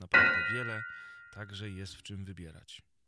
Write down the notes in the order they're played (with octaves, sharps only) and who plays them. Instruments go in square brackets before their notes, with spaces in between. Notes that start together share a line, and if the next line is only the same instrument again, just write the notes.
[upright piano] F6 F#6 A#6 B6 D#7 E7